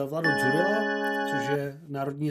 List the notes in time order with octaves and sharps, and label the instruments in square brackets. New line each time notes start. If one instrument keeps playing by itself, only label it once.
[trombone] G#3 [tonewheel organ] C#4 G#5 F#6 [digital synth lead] A6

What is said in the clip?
Vlado Dzurila, což je národní